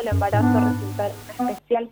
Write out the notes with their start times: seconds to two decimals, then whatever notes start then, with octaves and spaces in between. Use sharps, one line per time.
0.11 F#2
0.33 A2
0.38 G#2 B3 D4
1.39 B3